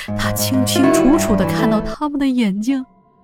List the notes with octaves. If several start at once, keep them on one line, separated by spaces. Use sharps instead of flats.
G#2
G#2
G#2
G#2
G#2
F4
D#3 E4 F#4
G3
G2
G2
E3
A3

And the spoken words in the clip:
他清清楚楚的看到他们的眼睛